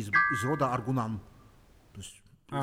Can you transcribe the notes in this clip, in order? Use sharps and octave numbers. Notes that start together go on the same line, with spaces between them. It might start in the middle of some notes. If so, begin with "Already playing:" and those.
D6 G6 G#6 B6 C7